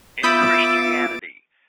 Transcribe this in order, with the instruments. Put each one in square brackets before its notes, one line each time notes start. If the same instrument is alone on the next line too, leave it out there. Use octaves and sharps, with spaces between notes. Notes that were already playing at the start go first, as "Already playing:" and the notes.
[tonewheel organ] B3 F4 [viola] E5 [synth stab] B5 D#6 G6 [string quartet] D6 A6